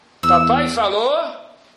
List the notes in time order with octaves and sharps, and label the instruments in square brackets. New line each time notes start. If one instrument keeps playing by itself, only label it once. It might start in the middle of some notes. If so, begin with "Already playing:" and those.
[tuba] E2 [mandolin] E6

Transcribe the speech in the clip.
Papai falou,